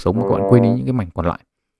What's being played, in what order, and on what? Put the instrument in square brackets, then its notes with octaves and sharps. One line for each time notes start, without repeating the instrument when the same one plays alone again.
[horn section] G2